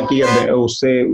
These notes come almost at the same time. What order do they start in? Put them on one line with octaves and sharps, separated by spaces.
D4 C5 B3